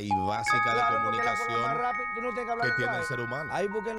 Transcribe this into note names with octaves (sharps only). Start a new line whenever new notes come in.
G#5
D#6 G#6 C#7
D#6
A#6 C#7
D#6
A#6 C#7
C6
F#6 A#6 C#7
C6
F#6 A#6 C#7
A#5